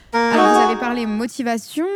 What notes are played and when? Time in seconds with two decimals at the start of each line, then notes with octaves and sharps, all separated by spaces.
0.14 A#3 A#4
0.34 D#4 F#4
0.44 G#4
0.55 F#4